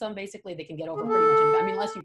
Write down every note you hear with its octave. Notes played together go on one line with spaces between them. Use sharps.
G#4
A#3
A4